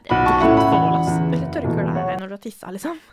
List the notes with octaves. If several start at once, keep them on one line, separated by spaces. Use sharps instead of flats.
B1 F#5 B5
A5 C#6
A2 A3 C#4 E4 F#5 B5
F#5 B5
E1 F#5 B5
E2 C#3
F#1
E2 B2 A3
C#5 F#5